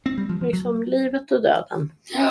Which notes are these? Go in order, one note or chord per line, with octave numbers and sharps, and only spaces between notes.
C4
G3
F3
F3
F#3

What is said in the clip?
liksom livet och döden.